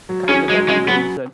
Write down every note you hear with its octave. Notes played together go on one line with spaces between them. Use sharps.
F#3
C#4 G#4
F#3 G#3
G#3 C#4
F#3 B3